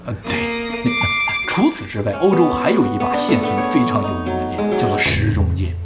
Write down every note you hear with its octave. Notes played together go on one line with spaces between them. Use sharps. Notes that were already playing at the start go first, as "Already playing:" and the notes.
A#3 D#6
D6 C7
C#4
B3
F#4
B3
D4
A3
B3
C#5
D#4
F#3
G#3
F#3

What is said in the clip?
呃，对。除此之外，欧洲还有一把现存的非常有名的剑，叫做石中剑。